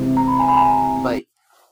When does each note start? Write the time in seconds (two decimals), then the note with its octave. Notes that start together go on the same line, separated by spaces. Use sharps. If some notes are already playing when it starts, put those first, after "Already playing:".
Already playing: C3 E3 G#3 C4
0.17 A#5
0.28 B5
0.39 G#5 A#5
0.48 B5
0.56 G#5 A#5